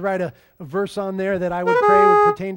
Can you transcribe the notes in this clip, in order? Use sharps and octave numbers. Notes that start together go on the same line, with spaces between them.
A#4
B4
G#4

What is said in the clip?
write a, a verse on there that I would pray would pertain